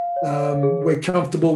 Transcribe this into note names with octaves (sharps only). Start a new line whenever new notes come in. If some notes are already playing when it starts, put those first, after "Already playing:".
Already playing: F5
C#5
C#5
G#4